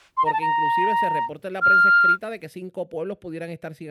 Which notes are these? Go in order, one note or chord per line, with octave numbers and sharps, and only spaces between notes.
C6
A#5
A5
A#5
F6